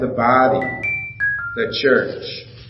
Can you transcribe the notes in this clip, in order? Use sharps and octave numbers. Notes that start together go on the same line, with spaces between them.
C#5
B6
D7
G#6
F6